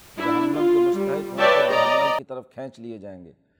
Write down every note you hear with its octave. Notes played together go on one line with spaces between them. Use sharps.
D4 E4
F4
G3
B4 C#5 D5 E5 G5 A5
D5 D#5 A#5